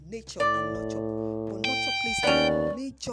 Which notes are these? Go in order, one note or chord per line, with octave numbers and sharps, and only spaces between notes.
A2 D5
G5
D#2 B3 C#4 D5